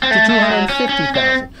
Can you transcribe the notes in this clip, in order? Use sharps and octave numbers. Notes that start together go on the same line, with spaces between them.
C4
A3
A3
G#3
F#3
C#4
C#4
C4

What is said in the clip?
to 250,000?